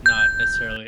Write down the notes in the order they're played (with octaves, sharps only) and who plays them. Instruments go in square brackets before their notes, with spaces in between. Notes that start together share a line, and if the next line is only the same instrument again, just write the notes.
[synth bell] G6